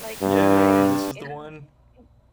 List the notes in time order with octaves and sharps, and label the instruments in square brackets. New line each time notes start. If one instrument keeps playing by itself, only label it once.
[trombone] G2